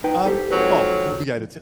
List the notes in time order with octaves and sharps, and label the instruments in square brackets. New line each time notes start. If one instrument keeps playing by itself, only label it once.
[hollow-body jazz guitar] D#4 B4 G5
G4 A4 C5
[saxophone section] F2 G#2 F#3 [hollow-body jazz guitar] B4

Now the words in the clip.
Ehm, Paul, hoe doe jij dit?